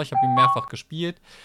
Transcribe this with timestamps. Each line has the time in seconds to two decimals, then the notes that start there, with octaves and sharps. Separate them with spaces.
0.15 G5
0.37 C#6